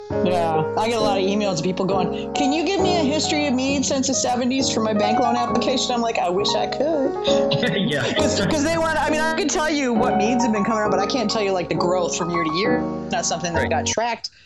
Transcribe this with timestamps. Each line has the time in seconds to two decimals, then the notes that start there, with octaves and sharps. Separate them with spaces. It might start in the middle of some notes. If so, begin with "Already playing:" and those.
Already playing: G#4
0.10 G#2 G#3 C#4
0.54 A#4
1.00 F#1 F#2 F#3 A#3 C#4
1.45 C#5
1.89 C#2 C#3 A#3 C#4
2.35 F#5
2.79 F#2 D#3 G#3
3.24 F#5
3.68 G#1 F#2 F#3
4.13 D#5
4.58 G#2 D#3 A#3 C#4
4.96 D#5
5.03 F#5
5.14 F#5
5.25 G#5
5.36 C#6
5.47 A#1 A#2 G#3 C#6
6.37 C#2 C#3 A#3 C#6
6.48 A#5
6.59 F#5
6.71 D#5
6.93 A#4
7.05 F#4
7.15 G#4
7.27 A#1 A#2 G#3 C#4 C#5
8.16 F#1 F#2 D#3 G#3 D#5
9.06 D#2 D#3 A#3 C#4 D#5
9.95 C#2 C#3 F#3 C#4 F#5
10.10 F#5
10.26 F#5
10.40 A#5
10.56 C#6
10.70 C#6
10.85 C#2 C#3 A#3 C#4 D#6
11.00 D#6
11.15 D#6
11.30 C#6
11.75 C#2 C#3 F#3 C#4
12.19 D#6
12.34 C#6
12.49 C#6
12.64 D#2 D#3 F#3
13.54 F#1 F#2 F#3 A#3 A#5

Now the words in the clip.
Yeah, I get a lot of emails of people going, "Can you give me a history of mead since the '70s for my bank loan application?" I'm like, "I wish I could," yeah because they want. I mean, I can tell you what meads have been coming out, but I can't tell you like the growth from year to year. It's not something that Right. got tracked.